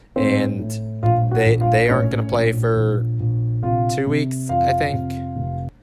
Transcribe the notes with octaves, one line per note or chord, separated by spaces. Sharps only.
A2 C4 C5
A2
A#1 F4 F5
F#4 F#5
A#1
F4 F5
A2 C#4 C#5
A#1
A#1
A#1
C3 F4 F5
C3
F2 F4 F5
C3
F1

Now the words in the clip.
and they they aren't going to play for two weeks. I think